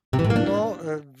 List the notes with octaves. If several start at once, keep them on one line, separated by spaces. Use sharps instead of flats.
C3
E3
A2
A#3
D4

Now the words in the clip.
No, e,